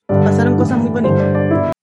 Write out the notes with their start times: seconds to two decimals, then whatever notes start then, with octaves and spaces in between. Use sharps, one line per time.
0.09 G2 D3 D5
0.57 A2 E3
1.04 G2 D3 C5
1.20 D5
1.35 D5
1.51 B2 E4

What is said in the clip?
pasaron cosas muy bonitas.